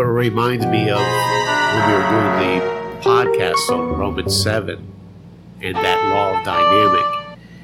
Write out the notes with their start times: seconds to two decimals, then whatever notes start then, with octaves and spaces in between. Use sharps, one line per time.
0.18 F#4
0.59 B2 F3 G4 F#5
0.95 G#4 C5 A#5 B5
1.47 D4 F#4 E5
1.77 C#3 F#3 A3 G6
2.32 A#4
3.06 G4
3.26 A#4
3.54 C#6
3.69 B3
3.91 D#2
4.26 G2
5.75 A4
6.52 D5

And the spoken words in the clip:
it reminds me of when we were doing the podcast on Romans 7 and that law of dynamic.